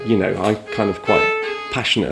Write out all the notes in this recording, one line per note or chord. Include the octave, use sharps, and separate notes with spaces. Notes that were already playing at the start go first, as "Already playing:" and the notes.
Already playing: G#4
G#4
A4
G#4